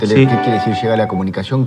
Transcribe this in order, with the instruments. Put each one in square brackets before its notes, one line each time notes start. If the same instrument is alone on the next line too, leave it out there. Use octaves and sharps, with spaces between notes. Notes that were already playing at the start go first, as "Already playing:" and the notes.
[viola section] A3 D4 G4 B4 D5 [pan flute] F#5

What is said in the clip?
Sí. ¿Qué quiere decir llega la comunicación?